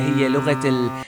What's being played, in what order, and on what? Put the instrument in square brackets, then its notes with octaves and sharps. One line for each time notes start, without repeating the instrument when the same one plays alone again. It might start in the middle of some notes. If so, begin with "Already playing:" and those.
Already playing: [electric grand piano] C3